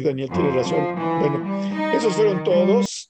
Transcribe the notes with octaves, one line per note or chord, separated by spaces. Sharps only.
F2
F3
E3
G3
D#4
D#3
G3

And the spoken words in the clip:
Daniel, tienes razón. Bueno, esos fueron todos.